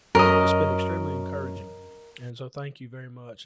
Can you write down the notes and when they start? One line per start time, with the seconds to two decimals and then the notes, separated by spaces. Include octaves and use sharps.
0.15 F#2 C#4 A#4 D#5